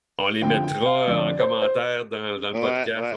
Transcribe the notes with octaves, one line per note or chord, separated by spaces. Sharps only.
F2 D3 F3 G5
G5
F5
F2 D3 F3 D5
C5
C5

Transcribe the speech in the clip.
On les mettra en commentaire dans, dans le podcast.